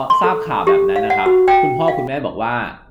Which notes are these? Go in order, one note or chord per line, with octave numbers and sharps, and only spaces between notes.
C6
A4
G4
F5
F#5
F#4
G5
F5